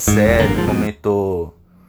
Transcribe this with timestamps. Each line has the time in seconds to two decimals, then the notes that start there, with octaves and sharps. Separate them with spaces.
0.08 G#2
0.26 E1
0.40 G#1 F2 D3 A#3
0.55 G#2 E3 F3
0.67 F2 B2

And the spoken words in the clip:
série, comentou